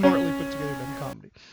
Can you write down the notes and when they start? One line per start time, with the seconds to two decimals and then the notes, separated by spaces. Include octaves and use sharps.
0.03 C#4